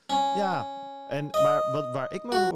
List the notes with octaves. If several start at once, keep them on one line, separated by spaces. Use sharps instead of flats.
C#4
D#5
F#4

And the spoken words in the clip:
Ja, en, maar wat, waar ik me